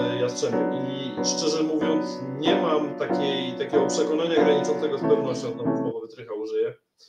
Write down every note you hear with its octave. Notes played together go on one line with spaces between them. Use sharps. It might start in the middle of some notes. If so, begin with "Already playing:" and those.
Already playing: F#3 B3 D4
F#3 B3 D4
F#3 B3 D4
F#3 B3 D4
F#3 B3 D4 F4
F#3 B3 D4 F4
F#3 B3 D4 F4
F#3 B3 D4 F4
C3 E3 A3 C#4
C3 E3 A3 C#4